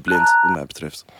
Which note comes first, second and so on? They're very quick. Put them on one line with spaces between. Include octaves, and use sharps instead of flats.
F#6 A5 A#5